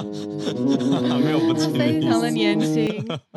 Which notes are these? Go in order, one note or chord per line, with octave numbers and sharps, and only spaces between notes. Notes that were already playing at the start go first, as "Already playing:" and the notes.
Already playing: G#2
B2
C#3
B2
C#3
B2
D#3
E3
D#3
B2
D#3
E3
D#3
E3
D#3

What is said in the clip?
没有不敬，他非常的年轻，